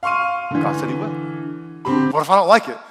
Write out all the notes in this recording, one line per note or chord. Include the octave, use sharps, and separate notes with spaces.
F5 C6 C#6 F6 D#7
D3 E3
D3 C4 G4 B5